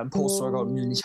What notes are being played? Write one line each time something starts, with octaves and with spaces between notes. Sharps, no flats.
G3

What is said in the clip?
im Post-Workout-Meal nicht